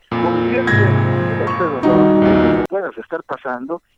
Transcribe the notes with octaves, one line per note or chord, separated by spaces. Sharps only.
F2 A#2
G#2 C3 G#6 A#6
F3
C#6
D#3 G3 D#4 F#4
A#1 E2 A#2